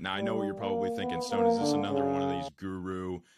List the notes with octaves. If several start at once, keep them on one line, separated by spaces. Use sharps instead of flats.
G3
A#3
B3
A#3
D3
C#3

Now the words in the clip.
Now, I know what you're probably thinking, Stone. Is this another one of these guru